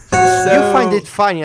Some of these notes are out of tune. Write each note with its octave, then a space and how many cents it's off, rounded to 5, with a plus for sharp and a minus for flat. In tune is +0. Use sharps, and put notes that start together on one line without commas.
F#4 -5 C#5 -10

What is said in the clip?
so. You find it funny.